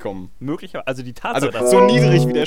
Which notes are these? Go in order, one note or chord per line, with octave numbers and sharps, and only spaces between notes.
B2
B4
D3